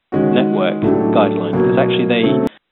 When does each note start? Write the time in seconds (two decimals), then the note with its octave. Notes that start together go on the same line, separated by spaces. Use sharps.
0.12 D#3 G#3 C#4 F#4
0.82 A2 F#3 A3 D4 G4
1.53 B2 F#3 A#3
2.23 D3 F#3 A3 C4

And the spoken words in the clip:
Network guideline, because actually they